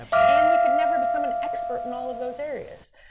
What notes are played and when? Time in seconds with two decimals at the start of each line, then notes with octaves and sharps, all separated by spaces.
0.12 E5 F5 D6 F6